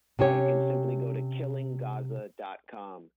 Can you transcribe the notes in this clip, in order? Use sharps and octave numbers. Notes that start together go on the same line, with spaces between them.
C3 C#4 G4 C#5